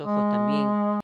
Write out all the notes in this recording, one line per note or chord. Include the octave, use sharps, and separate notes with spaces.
G#3